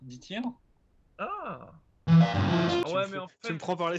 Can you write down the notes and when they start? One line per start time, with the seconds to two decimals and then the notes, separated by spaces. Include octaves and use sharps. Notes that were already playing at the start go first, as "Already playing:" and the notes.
2.08 E3
2.21 D5 F5
2.34 G2 C#3
2.48 F3 E4
2.68 F4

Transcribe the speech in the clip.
10 tiers Ah Ah, tu, Ah tu ouais, me mais fais- en tu fait, me prends par les